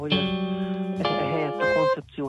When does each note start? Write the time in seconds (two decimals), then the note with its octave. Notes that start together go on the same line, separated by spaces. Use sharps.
0.12 F#3 G3
1.05 F4 G#4 D5
1.60 C5